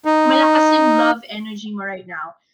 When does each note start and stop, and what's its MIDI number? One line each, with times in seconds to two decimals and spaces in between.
0.05 1.11 63